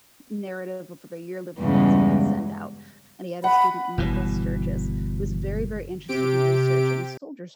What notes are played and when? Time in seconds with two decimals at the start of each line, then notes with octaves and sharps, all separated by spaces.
1.58 E2 G2 C#3 G#3
3.44 F#5 B5
3.98 G1 B2 E3
6.09 C3 G4 D7